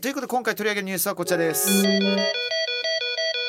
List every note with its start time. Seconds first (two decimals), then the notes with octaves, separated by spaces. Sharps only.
1.25 F#4 G#4 C#5
1.64 G3
2.03 G#4 D5 A#5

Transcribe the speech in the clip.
ということで今回取り上げるニュースはこちらです。